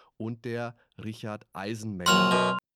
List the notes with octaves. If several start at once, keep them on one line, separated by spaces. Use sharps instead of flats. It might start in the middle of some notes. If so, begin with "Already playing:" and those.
A#1 F#3 F#5 C6 F6 F7
F#2 B2